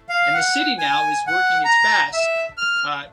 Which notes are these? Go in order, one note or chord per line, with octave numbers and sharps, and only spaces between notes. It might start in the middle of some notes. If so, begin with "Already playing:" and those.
F5
F#5
G#5
F#5
A#5
E5
F6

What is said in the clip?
And the city now is working its best uh,